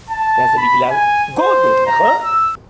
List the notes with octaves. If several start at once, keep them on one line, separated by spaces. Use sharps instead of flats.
A5
B5
G#5
C5
A#5
E6